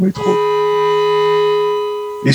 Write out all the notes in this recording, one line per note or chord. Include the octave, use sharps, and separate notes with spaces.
G#4 B5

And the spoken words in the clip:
met God. Jy